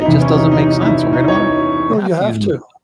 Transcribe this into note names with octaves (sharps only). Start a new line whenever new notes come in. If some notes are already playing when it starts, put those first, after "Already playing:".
D#4
E2 C3 E3 E4
C#4
D#4
D#4
D#4
E4
D#4
C#5